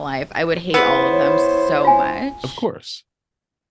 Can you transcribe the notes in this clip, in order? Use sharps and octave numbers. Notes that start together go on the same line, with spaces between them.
B3 E4 G#4 C5 E6
C#5
F4 G#5